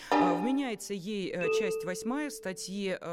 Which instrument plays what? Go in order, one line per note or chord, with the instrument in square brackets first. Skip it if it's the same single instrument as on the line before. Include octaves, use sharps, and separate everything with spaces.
[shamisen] D4 G4 G#5
[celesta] A4 E7